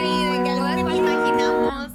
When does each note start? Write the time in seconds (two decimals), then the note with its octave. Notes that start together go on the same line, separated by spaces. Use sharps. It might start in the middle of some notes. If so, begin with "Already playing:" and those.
Already playing: F#3 B3 F#4 B4
0.90 A#3 D#4 F#4 A#4